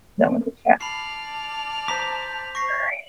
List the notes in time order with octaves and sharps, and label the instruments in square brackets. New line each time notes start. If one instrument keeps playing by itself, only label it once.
[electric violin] D5 F6 [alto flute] A5 [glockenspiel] B5 C7
[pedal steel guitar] C5 A#5 D6 [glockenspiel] B6
[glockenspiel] C#6 A#6 C7